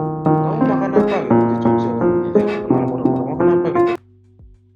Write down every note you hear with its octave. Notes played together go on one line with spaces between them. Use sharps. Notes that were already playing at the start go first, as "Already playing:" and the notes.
Already playing: D#3
D#3
C4
G#3
A#2
A#2
F3
G#3
C3
C3
F3
F4